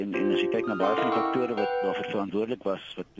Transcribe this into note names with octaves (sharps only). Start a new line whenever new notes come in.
D4 F4 G4 C5
D#6 F6
C#4 A4 F#5 C6 D6
E4 A#4 D#5 F5 F#5
G5 C#6 E6
B4 F#5 G5 G6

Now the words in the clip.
en en as jy kyk na baie van die faktore wat daarvoor verantwoordelik was wat